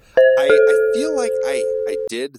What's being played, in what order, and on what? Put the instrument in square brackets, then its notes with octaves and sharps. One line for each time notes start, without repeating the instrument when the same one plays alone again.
[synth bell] C5
A4